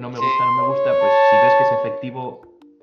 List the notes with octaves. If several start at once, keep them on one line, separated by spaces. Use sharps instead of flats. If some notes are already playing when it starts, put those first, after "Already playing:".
C6
C#5
A5